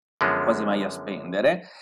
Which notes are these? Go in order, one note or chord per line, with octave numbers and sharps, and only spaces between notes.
F#2 D3 F3 G#3 B3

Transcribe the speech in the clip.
quasi mai a spendere.